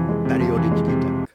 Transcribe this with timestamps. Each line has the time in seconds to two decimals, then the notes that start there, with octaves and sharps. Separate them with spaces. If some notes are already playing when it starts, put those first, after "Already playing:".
Already playing: F2 C3 E3
0.09 G#3
0.25 C3
0.40 F2
0.57 E3
0.71 G#3
0.88 C3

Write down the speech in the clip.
periodicky, tak